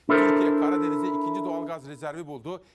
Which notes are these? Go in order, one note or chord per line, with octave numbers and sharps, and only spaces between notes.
D4 E4 A4 A#4 C5